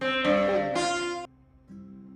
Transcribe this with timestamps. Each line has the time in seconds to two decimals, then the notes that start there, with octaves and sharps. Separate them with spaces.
0.01 C4
0.25 G2
0.75 F4